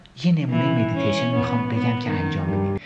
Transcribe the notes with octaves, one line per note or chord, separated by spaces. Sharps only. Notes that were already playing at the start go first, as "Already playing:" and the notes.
E3
C#4
B3
B3
D#3
G2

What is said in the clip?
یه نمونه مدیتیشن رو می‌خوام بگم که انجام بدین.